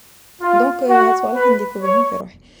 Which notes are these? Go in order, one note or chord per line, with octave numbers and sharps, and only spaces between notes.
F4
F#4
B4
C#5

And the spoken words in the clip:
donc هاد الصوالح نديكوفريهم في روحي.